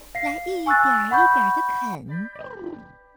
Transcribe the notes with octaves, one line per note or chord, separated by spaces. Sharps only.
F5 C7
G#5 C#6 E6 F#6 A6
F#5 B5 C#6 G6